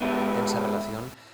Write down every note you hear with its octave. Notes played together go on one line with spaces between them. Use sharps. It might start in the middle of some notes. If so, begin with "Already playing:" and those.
B2 G#3 B3 E4 G4 A4